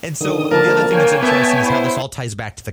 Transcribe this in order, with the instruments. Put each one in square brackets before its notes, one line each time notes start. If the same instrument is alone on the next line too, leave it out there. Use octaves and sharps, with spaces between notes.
[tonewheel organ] D3 D#3 D#6
[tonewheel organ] D3 F3 A#3 [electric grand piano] A#4 [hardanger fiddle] A5
[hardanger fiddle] A#3 [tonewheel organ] C#5 G5 G#5
[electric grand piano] B3 [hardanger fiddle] E5 A5
[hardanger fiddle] E4 C5